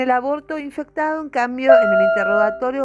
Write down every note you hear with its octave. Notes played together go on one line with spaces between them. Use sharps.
E5 F6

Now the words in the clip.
el aborto infectado, en cambio, en el interrogatorio